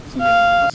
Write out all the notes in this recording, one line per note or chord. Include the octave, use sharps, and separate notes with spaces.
F5